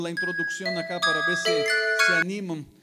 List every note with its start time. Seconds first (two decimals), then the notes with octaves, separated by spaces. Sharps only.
0.17 G#6
0.66 E5
1.02 D6 D#6 G#6
1.45 A4 E5 B6 D7
1.66 F#6 A6 C7
1.99 C#6 F6 F#6 G#6 C#7 D#7